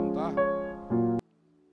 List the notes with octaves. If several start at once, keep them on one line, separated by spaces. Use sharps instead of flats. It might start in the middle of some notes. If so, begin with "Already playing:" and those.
Already playing: F3 G#3 C#4 F4
C#5
A#2 F#3 A#3 F4